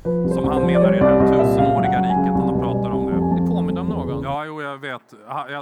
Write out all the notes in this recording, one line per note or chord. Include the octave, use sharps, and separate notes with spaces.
F3 B4
C2
C5
C2
C5
F3
D5
G3 C#5
C2 D5
C2 D#5
A#2 E5
C#2 F5
F#3
F#5
F#3
G#5
C#2
C2
B2
G3
C2
F2 A5
G#5
F2 A5
A3
F2
E2
C#3